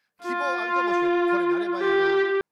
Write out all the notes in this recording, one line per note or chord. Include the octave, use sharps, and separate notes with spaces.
F4
G4